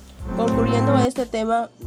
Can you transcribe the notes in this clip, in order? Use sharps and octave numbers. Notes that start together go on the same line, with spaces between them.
A2 F#3 A3 C4